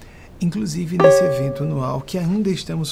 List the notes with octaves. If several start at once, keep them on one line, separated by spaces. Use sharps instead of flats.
G4 C#5